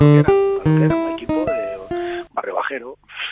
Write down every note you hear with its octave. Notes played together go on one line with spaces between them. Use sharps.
D3
G4
D#3
E4
D#4
E5
F4